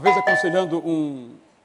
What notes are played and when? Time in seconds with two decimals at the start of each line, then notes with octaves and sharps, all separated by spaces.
0.06 F#5 B5
0.27 D#5 G5